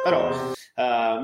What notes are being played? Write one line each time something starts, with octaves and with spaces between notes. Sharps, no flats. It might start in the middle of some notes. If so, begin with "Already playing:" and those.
Already playing: C5
E2
C3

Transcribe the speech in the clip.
Però eh,